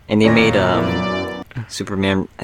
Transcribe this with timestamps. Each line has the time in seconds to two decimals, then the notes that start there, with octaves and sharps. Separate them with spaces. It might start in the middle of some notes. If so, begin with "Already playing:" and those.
0.24 F1 D#2 A#2 C#4 C#5 D5 A#6
0.74 F#2 B3 E4 A#4 D5